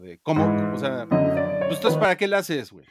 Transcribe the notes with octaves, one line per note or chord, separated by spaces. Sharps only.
G#2 E3
F#2 D3 D#5
D5
C#5
D#3 B4